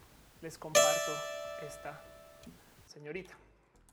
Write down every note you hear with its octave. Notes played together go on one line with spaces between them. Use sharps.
D5 E5